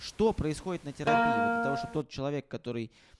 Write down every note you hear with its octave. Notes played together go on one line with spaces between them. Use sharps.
A#3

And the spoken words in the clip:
Что происходит на терапии? Вот для того, чтобы тот человек, который